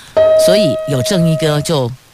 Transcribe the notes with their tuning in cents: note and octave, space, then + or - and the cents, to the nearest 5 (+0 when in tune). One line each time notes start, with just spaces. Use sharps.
D#5 +25